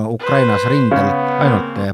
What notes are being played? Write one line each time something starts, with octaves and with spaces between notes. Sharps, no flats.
B4 C5
C#3 B3
A#3 C4